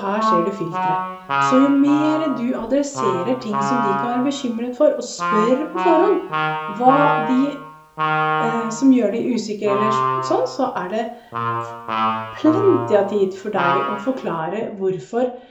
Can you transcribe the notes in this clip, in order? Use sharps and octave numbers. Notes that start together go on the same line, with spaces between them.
A3
F#3
C#3
C#3
C3
C#3
F3
F#3
D#3
D#3
D#3
C3
A#2
A2
A#2
C#3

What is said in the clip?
her ser du filteret. Så jo mer du adresserer ting som de kan være bekymret for, og spør på forhånd hva de som gjør de usikre eller sånn, så er det plenty av tid for deg å forklare hvorfor